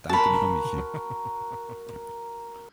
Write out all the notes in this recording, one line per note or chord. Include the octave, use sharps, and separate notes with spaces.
F#4 A#4 A5 B5